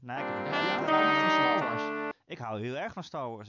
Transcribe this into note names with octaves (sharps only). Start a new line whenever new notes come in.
A#2 G3 C4 D4
D4
D#3 G3 D4 D#4
D3 A3 D4